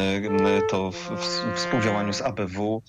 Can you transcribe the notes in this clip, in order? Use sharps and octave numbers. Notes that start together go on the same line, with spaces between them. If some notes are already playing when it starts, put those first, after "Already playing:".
A4
F3